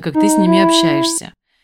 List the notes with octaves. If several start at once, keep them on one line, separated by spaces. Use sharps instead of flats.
D#4
E4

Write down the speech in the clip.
как ты с ними общаешься.